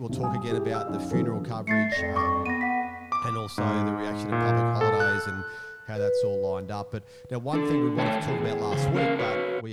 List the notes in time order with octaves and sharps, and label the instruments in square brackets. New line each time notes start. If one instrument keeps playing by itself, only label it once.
[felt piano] B1 C3
G3 G#5 D#6
E4 G4 G#4
F5 E6
F#2 C#4 D#4
D3 E3 F#3 B3 C#4 A4
[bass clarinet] A3 [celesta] A6 C7 C#7
[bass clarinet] F2 [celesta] D5 A#6
[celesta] C#6 D6
[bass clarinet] B3 [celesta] A#6 D#7
[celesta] F#5 B6
[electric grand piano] D6
G#2
A#2
A4
F#6
[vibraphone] B4
[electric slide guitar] D4 A4
D#3 A3 C#5 G5 A5
E2 G#4
C#3 G#4 C5
C#4 A#4 D#5 F5
F#4 B4 C#5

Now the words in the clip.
we'll talk again about the funeral coverage. Um, and also the reaction of public holidays and how that's all lined up. But now, one thing we wanted to talk about last week, but we